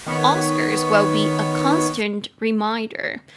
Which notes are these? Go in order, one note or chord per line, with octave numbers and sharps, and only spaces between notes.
D#3 B3 C#5 B6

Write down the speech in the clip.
，Oscars will be a constant reminder，